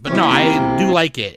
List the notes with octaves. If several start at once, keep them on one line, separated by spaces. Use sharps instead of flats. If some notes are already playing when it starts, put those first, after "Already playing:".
C#4
E4
A#3
C3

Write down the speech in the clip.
But Fuck no, I too. do like it.